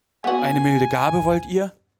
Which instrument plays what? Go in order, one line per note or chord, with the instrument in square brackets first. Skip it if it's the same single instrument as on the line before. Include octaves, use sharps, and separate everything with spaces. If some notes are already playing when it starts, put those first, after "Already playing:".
[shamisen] B3 F#4 [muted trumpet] G#5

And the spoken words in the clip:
Eine milde Gabe wollt ihr?